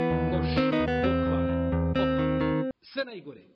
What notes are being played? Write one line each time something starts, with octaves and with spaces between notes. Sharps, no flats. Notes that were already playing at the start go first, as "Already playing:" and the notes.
Already playing: E3 B3
D#2
D#2
D#3 C4
B3 D#4
D#2
B3
E2 C4
E2
E2
E2
D#2 C4
D#3
D#3